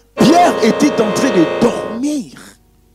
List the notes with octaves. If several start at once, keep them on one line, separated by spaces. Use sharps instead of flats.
F2 A#2 G#3 C4 C#5 D#5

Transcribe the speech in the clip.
Pierre était en train de dormir